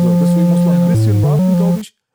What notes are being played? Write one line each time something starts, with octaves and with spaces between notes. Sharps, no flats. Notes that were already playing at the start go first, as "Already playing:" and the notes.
Already playing: F3
A2
G#2
D3
F#3
F3